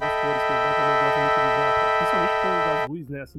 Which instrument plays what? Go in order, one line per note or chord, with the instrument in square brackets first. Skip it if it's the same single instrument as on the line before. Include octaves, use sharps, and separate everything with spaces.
[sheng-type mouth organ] A4 D#5 E5 G5 B5